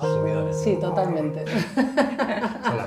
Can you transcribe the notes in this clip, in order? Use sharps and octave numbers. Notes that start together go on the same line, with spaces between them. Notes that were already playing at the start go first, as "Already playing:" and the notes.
D#3 A#4 C5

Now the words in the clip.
Subidones. Sí, totalmente. la